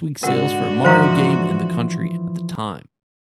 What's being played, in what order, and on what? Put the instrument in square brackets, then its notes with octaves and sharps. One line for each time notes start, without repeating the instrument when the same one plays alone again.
[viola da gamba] G#2 D3 F#4 [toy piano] A#4 F#5
[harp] E3 F3 [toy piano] C5 F5 A#5